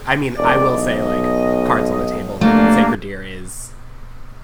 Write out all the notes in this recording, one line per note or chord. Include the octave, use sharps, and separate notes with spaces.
E1 D5
B1 D#5
G1 A3 A#3 D4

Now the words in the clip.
I mean, I will say like cards on the table that Sacred Deer is